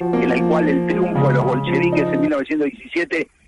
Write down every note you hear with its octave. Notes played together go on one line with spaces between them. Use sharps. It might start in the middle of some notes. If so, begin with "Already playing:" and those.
Already playing: F3 F#4
A#3
F3
F3
G#3
C#3
C#3
F3
D#4